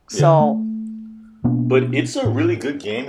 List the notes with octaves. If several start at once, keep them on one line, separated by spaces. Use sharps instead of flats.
D3
A3
B2 A#3 B3 D4
A2